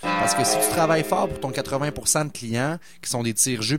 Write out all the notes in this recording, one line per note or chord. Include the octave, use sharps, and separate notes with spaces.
G2 F3 G3
G#2 G4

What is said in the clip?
Parce que si tu travailles fort pour ton 80% de clients qui sont des tire-jus